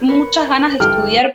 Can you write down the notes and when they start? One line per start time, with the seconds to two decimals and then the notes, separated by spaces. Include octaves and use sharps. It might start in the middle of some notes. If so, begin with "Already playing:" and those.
0.08 A#4 B4 C#5
0.80 G1 G3 E4 G4 A4 G5 F6